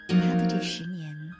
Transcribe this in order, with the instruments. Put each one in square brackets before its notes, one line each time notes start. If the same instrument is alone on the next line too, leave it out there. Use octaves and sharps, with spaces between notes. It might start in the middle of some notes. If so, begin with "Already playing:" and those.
[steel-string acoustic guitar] F3 F#3 A#3 C4 D#4 F4